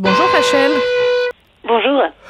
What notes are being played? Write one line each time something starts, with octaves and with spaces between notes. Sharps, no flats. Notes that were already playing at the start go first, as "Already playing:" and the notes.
B4 C6